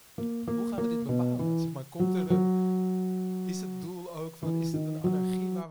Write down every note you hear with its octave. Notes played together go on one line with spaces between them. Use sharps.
A#3
A#3
A#3
B2
E3
F#3
F#3
E3
D#3
F#3